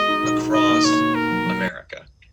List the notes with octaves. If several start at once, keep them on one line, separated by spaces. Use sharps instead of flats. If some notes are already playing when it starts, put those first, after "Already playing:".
Already playing: G#3 B3 F#4 D#5
D#4
B2
D#4
B2 D#5
A#3
B2 C#5
B2
F#4 A#4
F#3
F#3